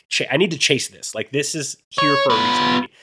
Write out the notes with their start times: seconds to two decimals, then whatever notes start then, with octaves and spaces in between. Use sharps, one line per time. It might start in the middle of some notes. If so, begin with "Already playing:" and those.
1.98 C#5
2.30 B3 F4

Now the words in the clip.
I need to chase this. Like, this is here for a reason.